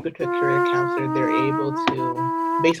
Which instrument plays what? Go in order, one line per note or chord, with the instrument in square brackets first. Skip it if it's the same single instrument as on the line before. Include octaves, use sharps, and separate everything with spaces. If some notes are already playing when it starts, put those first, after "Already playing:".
[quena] F#4
F4
D#4
E4
E4
E4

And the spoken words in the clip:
go to a career counselor, they're able to, based